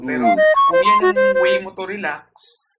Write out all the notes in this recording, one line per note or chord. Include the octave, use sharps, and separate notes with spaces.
F5
D#5
C#6
C5
C6
F#4
C5
C5